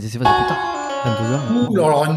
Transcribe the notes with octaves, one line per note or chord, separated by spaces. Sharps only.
F#4 G#5
F4
F#4
F4
D4
C#4
C#4
D4
D#4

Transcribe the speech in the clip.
c'est plus tard. 22 heures. alors,